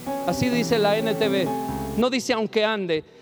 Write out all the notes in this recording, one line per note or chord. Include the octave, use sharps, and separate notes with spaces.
C#4 G#5
C3
E3
A3
C#4
C3
A3 G#5
C#2